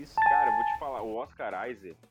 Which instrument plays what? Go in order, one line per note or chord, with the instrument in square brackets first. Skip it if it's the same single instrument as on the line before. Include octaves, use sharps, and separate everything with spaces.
[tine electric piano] A5
A6
G#5